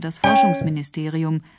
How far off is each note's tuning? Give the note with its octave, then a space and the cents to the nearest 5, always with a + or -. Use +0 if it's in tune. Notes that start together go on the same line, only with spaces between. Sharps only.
C#4 +0 G5 +20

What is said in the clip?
das Forschungsministerium